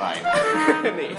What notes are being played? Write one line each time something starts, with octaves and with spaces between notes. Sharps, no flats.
F5
D5
A4
D#4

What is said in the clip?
räimää. niin.